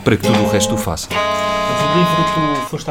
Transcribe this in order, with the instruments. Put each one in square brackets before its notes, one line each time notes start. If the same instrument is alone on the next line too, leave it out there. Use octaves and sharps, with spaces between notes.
[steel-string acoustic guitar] G#3 A3 C5
[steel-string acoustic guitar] F#2 A3 [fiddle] G#3